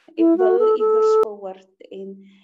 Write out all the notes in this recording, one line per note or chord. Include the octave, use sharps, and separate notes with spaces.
E4
F#4
A4
A4